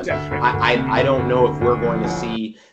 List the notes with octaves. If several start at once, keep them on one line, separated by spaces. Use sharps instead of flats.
D2 E5
D2
D2
C3
D2 E5
D2
D2
D2
F3
A1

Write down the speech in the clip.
Exactly. I, I, I don't know if we're going to see